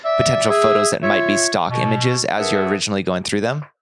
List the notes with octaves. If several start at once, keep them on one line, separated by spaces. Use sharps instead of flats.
D5 E5
G#4 E5
F4 C#5 E5
B2
D4 G#4 A#4 B4 E5 F#5